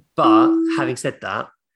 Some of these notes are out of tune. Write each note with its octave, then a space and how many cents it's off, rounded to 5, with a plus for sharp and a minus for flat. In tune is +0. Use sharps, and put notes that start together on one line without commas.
E4 -10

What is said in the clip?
but having said that